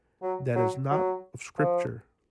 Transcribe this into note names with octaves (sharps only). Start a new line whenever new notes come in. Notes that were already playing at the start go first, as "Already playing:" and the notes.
F#3
F#3
F#3
F3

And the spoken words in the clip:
that is not of Scripture